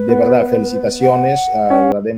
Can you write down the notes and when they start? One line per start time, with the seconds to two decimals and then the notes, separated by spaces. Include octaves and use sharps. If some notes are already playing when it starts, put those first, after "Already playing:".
Already playing: B4
0.09 B3
1.01 F#5
1.70 C#4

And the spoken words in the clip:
de verdad, felicitaciones, uh,